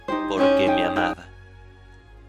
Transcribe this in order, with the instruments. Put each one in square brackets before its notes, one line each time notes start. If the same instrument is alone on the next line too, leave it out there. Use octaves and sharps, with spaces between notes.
[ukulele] D#4 G4 C5
[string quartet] C#4 [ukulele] D#4 G4 C5
[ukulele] D#4 G#4 C5 G5
D#4 G#4 C5 G5